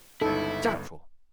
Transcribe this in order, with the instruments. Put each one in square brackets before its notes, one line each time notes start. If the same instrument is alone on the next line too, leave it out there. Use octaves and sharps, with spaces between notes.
[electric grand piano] G1 C#2 [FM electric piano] D#4 [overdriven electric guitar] E4 [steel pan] A4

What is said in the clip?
家长说